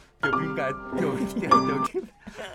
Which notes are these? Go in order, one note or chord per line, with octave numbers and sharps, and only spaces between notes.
F6
C3 G3 D6
C3 G3
C3 G3 D6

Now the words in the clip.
丢金牌，丢丢丢金。